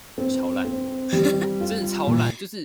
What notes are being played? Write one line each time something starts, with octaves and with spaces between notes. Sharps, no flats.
C4
C4
G3
F4
A#2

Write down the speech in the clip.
超烂，真的超烂，就是。